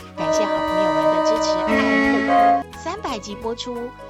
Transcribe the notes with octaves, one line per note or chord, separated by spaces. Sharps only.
D#4 D5 D#5 B5
A3 C#4
C5 C#5 D#5 F5